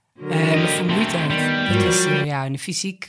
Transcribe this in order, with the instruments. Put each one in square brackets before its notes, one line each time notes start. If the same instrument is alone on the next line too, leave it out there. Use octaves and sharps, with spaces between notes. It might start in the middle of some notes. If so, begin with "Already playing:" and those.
[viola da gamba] D3 F#3 A#4
[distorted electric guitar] G4 D#5
A3 C4
[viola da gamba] D#3 B3 [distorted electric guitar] G3
[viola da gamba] F3 F#3 A#4